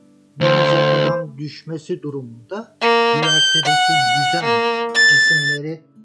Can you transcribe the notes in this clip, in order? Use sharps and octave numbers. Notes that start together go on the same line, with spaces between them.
D2 C5
A#3
G6
F#5
A#3
A6